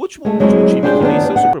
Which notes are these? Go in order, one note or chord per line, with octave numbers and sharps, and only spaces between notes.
G#3 A3
F#3 G#3 C4 E4
D4 F4 G4 G#4 B4 C5
D#3 B3 D4
F#5